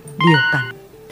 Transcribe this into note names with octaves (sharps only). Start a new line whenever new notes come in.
C6
A#5
F#6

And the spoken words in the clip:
เดียวกัน